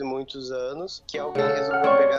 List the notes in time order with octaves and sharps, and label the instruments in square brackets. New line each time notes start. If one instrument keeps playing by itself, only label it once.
[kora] F#4
C#3 A4
[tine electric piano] F#5 F6
[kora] C4 [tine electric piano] C#5 D5 C#6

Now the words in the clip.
e muitos anos, que alguém resolveu pegar